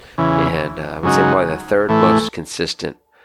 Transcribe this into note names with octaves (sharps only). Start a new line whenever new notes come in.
E2 C#3 E3
F#2 C#3 G#3 D#4 F#4
A2 E3 A3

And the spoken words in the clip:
And uh, I would say probably the third most consistent